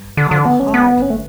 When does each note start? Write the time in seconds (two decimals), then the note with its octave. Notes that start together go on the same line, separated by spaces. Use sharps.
0.17 D3
0.31 D3
0.46 B3
0.60 C#4
0.74 B3
1.02 C#4
1.10 A3